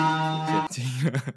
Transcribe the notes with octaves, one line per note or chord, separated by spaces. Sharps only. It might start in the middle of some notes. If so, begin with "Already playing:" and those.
Already playing: D#3
D#3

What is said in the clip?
付现金，